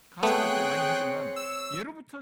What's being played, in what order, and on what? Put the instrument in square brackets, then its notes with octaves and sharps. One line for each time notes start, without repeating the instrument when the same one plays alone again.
[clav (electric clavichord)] A3 B3 [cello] C4 C#5 [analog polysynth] G#4 G5 F#6
[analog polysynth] E6